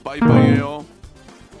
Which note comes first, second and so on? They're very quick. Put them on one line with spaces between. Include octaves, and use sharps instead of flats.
A#3 D#3 B2 G#2 C4